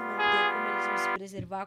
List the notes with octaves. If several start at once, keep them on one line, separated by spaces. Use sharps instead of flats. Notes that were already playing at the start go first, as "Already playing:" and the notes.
Already playing: G3 B3 F4
G#4